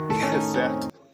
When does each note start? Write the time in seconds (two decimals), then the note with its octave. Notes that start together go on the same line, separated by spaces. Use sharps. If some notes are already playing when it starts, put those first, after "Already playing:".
Already playing: D#3 F#4
0.09 A2 A4
0.22 C#4
0.31 A3 D#4
0.54 C4 C#4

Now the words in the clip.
certo?